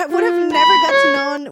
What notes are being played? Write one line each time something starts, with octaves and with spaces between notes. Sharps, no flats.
F4
B5
C#5